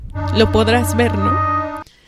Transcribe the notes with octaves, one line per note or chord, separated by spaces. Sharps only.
F#2 D4 D#4
D#5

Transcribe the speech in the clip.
lo podrás ver, ¿no?